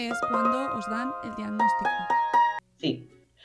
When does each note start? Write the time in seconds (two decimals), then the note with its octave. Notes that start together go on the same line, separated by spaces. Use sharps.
0.11 F5
0.22 D#5
0.34 C5
0.45 D#5
1.59 A#5
1.85 G#5
2.10 A#5
2.33 A#5